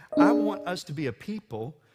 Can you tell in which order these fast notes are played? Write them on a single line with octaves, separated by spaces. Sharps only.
D#5 D4 G#4